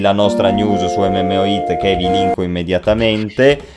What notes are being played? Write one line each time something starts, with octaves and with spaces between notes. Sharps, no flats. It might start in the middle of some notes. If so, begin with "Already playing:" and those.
G3 A#3 F4 D5
F5
F4 A4 C5 F5
D4 A4 C5
F4 A#4 D#5
G3 C4 D#4 A#4 F5